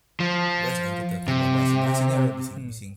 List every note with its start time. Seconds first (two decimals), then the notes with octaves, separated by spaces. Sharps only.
0.20 F3
1.28 C3